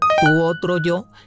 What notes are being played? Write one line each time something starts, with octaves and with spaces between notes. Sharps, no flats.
D#6
D#5
G5
F#6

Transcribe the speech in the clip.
tu otro yo,